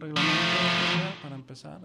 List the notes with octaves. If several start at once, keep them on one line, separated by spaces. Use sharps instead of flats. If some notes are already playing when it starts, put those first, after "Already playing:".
F3 A3